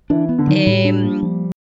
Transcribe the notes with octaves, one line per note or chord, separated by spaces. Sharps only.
E3 D4
B3
D3
D#3 F#3
A2 G3
D4
A#3
F3